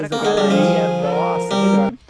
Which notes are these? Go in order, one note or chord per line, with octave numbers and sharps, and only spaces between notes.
A#3
G#3
G3
F3 G#4
A#4
G3 A#4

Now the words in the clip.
coisa, galerinha, nossa, melhor.